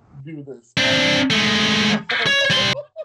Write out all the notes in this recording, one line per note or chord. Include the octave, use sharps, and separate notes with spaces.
C4 D4
G#3 A3
C#5
G3 C6